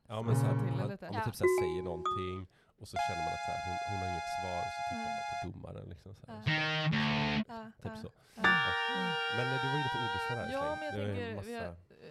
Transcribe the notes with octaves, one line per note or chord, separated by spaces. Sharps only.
A#2 C#3
F#4
G#5
D#6
F5 G#5
D#3
D2
A#4 G5 D6 F#6 G#6 A6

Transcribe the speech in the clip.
Ja men så här, till han, lite. om man typ så här säger någonting och så känner man att så här, hon, hon har inget svar och så tittar Nej. man på domaren liksom så här, och så bara, jag sa ju det. Liksom. Ja, typ så. ja. Ja. Mm. Men eh, du var inne på ordlistan där Ja, men jag tänker, massa- vi har,